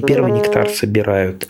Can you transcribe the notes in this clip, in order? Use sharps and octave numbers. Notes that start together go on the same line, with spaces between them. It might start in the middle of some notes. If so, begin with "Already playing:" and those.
C#3
D3
B3
F#3
G#3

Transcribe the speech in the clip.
первый нектар собирают.